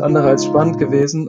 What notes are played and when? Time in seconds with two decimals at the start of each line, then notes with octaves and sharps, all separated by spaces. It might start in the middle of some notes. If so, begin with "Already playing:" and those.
Already playing: C#3
0.09 F4
0.25 G#3 D#4
0.56 A#2
0.81 C4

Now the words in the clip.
andere als spannend gewesen.